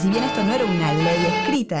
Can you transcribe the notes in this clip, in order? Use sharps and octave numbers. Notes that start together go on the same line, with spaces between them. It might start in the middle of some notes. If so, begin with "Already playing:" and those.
Already playing: D#3 A3
G#1 A4
F#2
E3 G#4
G#3
G#1 A4
F#2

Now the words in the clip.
si bien esto no era una ley escrita